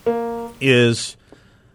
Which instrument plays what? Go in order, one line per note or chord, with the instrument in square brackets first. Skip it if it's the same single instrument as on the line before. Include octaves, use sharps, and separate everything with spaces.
[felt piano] A#3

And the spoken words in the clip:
is